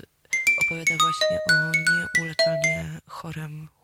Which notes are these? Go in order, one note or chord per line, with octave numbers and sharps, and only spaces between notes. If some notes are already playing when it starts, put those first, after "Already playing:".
C7
D7
D7
C#7
D#6
D#5
F#6
C#7
F#6
B6
E5
C7